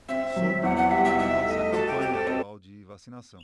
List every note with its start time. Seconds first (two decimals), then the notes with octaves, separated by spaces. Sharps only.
0.08 C4 E5
0.36 F#3
0.63 E2 F#5
0.77 F#5
0.91 G3 E5
1.05 E5
1.18 D#4 E5
1.46 A3 E5
1.50 D#5
1.73 F#4 A4
1.87 G4
2.00 C4 G4
2.14 A4
2.27 C4 D#5